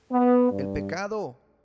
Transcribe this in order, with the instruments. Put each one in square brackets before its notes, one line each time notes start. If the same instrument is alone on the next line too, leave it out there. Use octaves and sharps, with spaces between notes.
[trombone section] B3
G2